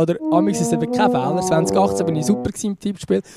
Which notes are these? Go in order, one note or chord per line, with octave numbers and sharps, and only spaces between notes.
D#4
A#3
B3
F#3
G2
B2